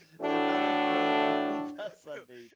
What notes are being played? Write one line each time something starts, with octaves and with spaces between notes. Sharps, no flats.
A2 E3 A3 D4 F#4